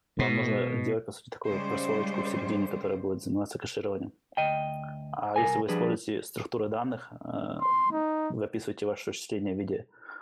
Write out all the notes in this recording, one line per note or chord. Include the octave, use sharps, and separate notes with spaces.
B2
C#3 G3 G#3 C5
D2 D#5 G5
C2 A#4 G#5
F3 G3 D4 G#4 B4
C6
D#4